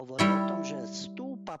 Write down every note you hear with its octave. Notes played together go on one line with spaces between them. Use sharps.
G3 E4 C#5